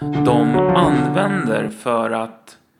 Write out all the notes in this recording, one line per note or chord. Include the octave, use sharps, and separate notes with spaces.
D3
D3
D3
F#3
F3
D3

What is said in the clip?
de använder för att